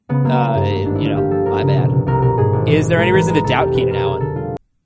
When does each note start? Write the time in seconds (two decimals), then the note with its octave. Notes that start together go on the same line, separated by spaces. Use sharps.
0.09 C#3 B3
0.24 F#3 A#3
0.40 A3
0.55 G2
0.70 G#1
0.85 G#1 D4
0.95 E4
1.00 D3
1.06 F4
1.16 G1 G4
1.31 F3 A4
1.46 G1 A#4
1.62 C#3
1.77 B2
1.92 C2
2.07 C2 A#4
2.22 B2 A#4
2.38 G#2 G#4
2.53 G#1
2.68 E3
2.83 E3
2.98 G#3 A#4
3.14 E3 B4
3.28 G#3 A#4
3.44 C2 A4
3.59 F1 G4
3.75 B2 B4
3.90 F1 A#4
4.04 F1 G#4
4.20 D3 A4
4.35 G3 F4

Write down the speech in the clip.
Uh, you know, my bad. Is there any reason to doubt Keenan Allen?